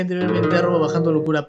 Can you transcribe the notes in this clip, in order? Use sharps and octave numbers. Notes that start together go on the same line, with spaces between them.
G#2
A2
A#2
D#3
F#3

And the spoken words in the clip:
anteriormente, arroba bajando locura